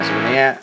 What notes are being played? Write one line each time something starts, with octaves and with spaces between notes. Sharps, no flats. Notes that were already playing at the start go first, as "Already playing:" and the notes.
Already playing: A2 E3 A#3 C#4 E4